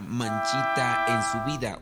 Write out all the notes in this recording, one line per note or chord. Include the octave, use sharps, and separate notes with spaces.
E4 E5 G5 D6